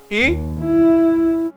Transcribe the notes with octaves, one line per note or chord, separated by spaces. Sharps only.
D#2
E4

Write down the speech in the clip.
Y